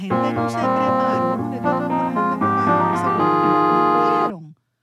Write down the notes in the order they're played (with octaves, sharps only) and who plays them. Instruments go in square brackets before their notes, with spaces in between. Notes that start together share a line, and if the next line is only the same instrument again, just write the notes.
[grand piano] A#2 [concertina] C4
[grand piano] A#2 [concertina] A#3
[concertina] A#3
[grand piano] G3 [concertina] C4
[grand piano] A#2
A#2
A#2
[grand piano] F3 [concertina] D4
[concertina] C4
D4
[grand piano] C4 [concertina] D#4
[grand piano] G#3 [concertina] F4
[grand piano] G#2 [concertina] G4
[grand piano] F3 [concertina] D4
[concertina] D#4
[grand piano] F3 [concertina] F4
[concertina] G4
[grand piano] D#3 [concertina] F4 G#4
[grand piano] D#3
A#3
A#3